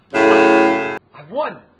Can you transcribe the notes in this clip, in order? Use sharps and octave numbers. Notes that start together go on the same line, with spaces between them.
F#2 A2 C#3 A3